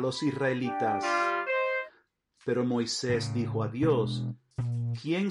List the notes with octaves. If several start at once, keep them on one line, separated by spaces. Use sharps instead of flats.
B5
D4 G4 G5
G3 F4
C5 D#5
A2 C#3
B2 G#3 D4
A#2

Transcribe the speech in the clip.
los israelitas. Pero Moisés dijo a Dios, ¿quién